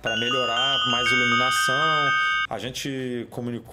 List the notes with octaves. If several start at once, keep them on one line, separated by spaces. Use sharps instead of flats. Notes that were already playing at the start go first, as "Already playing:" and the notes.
F#6 F7
F#7
D#6 F7
F#6 G7
F#7
D#6
F7
G6 C#7
D#6
G6
D#6
G6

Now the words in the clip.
Pra melhorar mais iluminação. A gente comunicou,